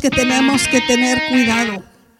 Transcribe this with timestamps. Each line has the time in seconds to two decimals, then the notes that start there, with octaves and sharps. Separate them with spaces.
0.13 D#4
0.29 A#3
0.54 F4
0.65 D#4
0.75 D#4
1.34 C4
1.49 G#3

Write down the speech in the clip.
que tenemos que tener cuidado,